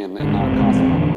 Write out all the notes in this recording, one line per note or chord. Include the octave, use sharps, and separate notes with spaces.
G#2 D3
F#1 C3
C2 B2 G#3 C4
E1 A1 F3 C4
E2 A#2 D3